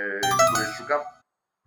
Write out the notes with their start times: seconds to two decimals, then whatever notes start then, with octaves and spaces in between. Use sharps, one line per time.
0.23 G5
0.31 D6
0.39 E5
0.47 D#6
0.55 F#5